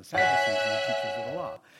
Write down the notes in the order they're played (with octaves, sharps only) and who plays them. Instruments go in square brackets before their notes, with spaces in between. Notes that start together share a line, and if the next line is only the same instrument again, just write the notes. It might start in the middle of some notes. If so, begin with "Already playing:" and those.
[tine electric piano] C#5 B6 [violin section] E5 G#5 F#6 [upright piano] F#5